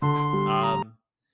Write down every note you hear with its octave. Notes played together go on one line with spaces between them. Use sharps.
D3 C6
G3
A#5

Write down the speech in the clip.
Um,